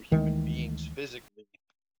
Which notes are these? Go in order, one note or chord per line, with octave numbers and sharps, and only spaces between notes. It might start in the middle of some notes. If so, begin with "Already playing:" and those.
D2 D#3 E3 G#3